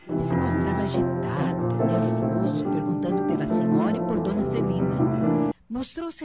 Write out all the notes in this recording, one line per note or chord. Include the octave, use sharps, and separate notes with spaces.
C3 E3
F2
C3 E3
C3
F3 C4 F4
C3
F3 C4 F4
A#2
A3 C4 E4 A4
A#2
A3 C4 E4 A4
D3
G3 D4 G4
D3
G3 D4 G4
A2
F3 A3
A2
F3 A3
E2
C3 G3
E2
C3 G3
A2
E3 A#3 D4